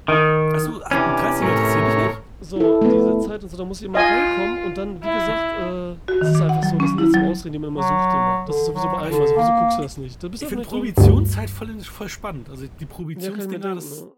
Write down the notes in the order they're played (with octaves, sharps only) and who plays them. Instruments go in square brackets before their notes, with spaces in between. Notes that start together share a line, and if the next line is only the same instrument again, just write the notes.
[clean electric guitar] D#3
[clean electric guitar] C3 E3 C#4 [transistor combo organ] D4
[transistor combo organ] A2 A#4 C#5
[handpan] E4 A4
A3 B3
[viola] F4 [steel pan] D#5 G#5
[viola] E4
[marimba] F#4
D#3
D6
F#5
F#3
C#4
E4
F#3
[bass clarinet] F#3
D3
F#3
D3
A#3
[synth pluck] D2 G2